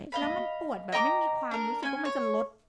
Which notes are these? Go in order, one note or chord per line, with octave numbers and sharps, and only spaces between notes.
D#5 F5 B5
D#5 G5 A#5 D6
D4 A#4
C#4 G#5
C#5